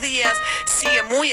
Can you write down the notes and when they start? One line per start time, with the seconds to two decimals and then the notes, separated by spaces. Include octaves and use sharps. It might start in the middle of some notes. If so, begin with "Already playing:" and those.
0.25 D#5
0.85 D5